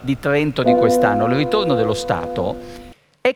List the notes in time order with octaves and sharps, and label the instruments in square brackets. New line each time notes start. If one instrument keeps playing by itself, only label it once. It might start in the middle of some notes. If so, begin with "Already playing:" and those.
[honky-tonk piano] B3 F4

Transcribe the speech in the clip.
di Trento di quest'anno, il ritorno dello Stato, è